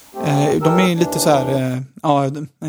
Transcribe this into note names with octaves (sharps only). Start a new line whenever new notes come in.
A3 C4 G4
E2 E3 G4 A4 A#4 E6
D#2 E3 D4